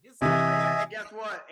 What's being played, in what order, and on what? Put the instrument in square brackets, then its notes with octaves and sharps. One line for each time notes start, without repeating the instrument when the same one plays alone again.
[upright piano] C3 E3 [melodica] D#5 E5 G#5